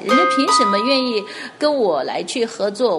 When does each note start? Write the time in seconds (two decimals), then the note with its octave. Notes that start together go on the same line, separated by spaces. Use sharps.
0.09 C5 D#6
0.48 B5 D#6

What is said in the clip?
人家凭什么愿意跟我来去合作？